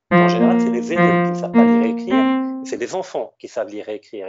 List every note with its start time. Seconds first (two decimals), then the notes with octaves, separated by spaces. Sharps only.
0.12 F3
0.39 A#3
0.97 F3
1.54 A#3
2.11 C4